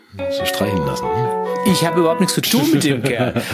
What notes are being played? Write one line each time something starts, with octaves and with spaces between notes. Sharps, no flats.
C#4
F#4
F#3 B4
A2
F#4 A4
F#3
F#4 B4
A2
E4
B3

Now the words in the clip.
Hast du streichen lassen, ne? Ich habe überhaupt nichts zu tun mit dem Kerl.